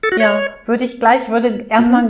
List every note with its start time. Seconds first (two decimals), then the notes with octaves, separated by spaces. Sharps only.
0.03 A4
0.12 F#4
0.20 C#5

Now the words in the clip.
Ja, würde ich gleich, würde erstmal mhm.